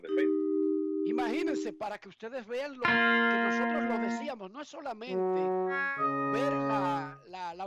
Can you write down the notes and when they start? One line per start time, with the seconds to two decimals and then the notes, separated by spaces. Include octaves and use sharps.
0.07 D#4 G4
2.85 A#3 F4
5.10 F#3
5.69 C#4
5.99 C#3 D#5